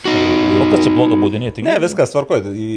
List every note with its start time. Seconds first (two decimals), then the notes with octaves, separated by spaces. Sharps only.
0.05 D#4 F#4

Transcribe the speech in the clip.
Ir, ir o kas buvo. čia blogo baudiniai? Tai Ne, viskas tvarkoja.